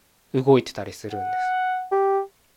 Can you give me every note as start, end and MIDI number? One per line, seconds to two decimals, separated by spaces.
1.13 1.87 78
1.92 2.20 67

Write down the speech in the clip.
動いてたりするんです。